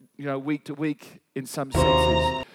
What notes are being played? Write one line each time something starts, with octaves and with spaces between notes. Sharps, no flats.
D#2 C3 E4 F#4 C5 A#5